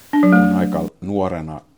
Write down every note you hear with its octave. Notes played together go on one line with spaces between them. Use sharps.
D4
F#3
A3